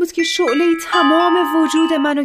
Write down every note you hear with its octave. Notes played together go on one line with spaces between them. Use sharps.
B6 D7
E6 G#6 C#7
G#5 C6 D#6 G#6 A6 F#7
A#5
E7 F#7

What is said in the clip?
بود که شعله تمام وجود منو